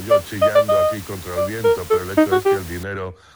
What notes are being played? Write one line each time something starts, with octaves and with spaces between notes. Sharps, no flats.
D5
D#5
D5
D#5
D5
A#4
A4
D#4
F#4
G4